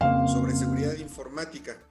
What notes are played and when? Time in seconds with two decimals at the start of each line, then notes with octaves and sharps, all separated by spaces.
0.01 F2 C#3 A#3 C4 F5